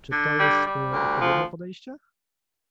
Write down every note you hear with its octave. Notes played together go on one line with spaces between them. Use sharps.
D3
G3
G3
D2
F3